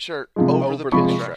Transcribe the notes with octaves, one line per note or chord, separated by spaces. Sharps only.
C3 F3 G#3
C3 F3 G#3 B5 C#6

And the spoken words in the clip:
shirt over, the, pinstripe,